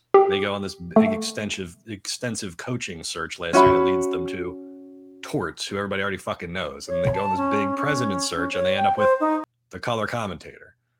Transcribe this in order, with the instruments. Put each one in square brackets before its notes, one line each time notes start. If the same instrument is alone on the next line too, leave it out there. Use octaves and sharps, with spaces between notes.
[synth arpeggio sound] G4
A3
[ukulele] C#4 F#4 E5 B5
[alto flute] C#5
A5
C#4
C#4
C#4
C#5
G5
C5
D#4